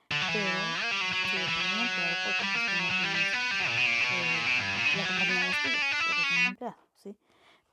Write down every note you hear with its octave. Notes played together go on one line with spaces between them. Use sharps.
D3
F#3
E3
A#3
G3
F#3
F#3
F#3
E3
E3
F#3
A#3
G3
A#3
G3
F#3
F#3
G3
G3
B3
G3
F#3
A#2
B2
A#2
C#3
B2
B2
A#2
B2
G2
A#2
D3
E3
F#3
G3
B3
C#4
D4
E4
D4
C#4
D4
E4
D4
C#4
B3